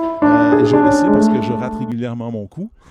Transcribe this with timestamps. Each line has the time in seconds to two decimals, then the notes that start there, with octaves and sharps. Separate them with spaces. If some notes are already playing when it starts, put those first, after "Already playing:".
Already playing: E4
0.22 D4
0.52 G#4
0.63 G#4
0.73 D4
0.83 C#4
1.08 G#3
1.15 A3